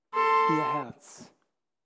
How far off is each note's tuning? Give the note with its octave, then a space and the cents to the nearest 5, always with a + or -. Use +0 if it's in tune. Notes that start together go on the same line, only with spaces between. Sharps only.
A4 +20 C6 +0